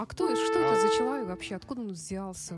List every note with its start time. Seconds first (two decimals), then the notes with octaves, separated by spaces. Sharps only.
0.21 E4 A4